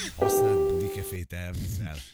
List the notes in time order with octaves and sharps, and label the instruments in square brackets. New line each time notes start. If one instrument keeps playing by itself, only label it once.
[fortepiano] G4